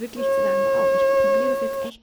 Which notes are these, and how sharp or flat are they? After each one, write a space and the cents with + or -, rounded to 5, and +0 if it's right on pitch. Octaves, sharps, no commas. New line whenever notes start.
C#5 -35